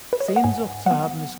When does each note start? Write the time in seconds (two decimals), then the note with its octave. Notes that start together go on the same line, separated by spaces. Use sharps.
0.13 B4
0.20 C#5
0.28 D#5
0.36 F#5
0.44 G#2 G#5
0.86 F#3 B3 F#5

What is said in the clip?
Sehnsucht zu haben ist